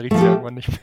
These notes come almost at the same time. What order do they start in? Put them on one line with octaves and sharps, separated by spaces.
A3 F3 A4 G4